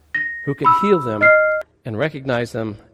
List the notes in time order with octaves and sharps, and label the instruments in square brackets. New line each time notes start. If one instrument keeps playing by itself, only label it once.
[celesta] A#6
B5 E6
D#5 F6 C7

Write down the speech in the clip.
who could heal them and recognize them